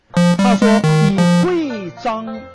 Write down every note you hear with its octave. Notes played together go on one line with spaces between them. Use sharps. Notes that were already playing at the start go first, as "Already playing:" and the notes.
F3
G3
G#3
D#3
F3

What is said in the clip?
他说以贵章